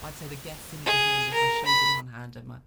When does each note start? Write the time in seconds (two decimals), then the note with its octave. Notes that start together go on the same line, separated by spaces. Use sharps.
0.86 G#4
1.34 A#4
1.66 B5